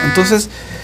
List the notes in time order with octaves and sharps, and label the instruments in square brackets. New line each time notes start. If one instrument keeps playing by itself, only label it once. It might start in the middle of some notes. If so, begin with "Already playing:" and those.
Already playing: [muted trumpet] B3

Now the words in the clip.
Entonces,